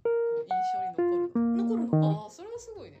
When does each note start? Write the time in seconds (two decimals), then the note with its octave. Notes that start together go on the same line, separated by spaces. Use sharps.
0.05 A#4
0.51 F#5
0.98 F4
1.35 A#3
1.93 D#3